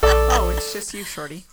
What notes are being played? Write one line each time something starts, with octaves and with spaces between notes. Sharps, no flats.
A#1 A4 D5